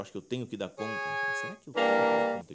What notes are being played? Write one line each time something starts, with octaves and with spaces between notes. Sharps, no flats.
G#4 C#5 G#5
E3 G3 A#3 D4 A#4